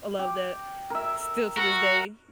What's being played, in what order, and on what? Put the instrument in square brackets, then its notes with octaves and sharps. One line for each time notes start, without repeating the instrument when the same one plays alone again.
[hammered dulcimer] G4
A#4 E5
[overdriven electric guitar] F#4 [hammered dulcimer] A#4